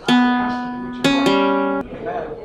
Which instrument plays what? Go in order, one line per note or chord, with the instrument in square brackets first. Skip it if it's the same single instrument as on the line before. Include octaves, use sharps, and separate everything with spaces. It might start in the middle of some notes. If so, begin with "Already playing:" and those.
[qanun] B3
C#4
G3